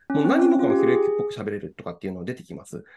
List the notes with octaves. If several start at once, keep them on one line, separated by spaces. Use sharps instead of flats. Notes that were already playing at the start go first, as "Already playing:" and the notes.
C#4
C4
C#4
C#4
F4
G4
G#4
G#4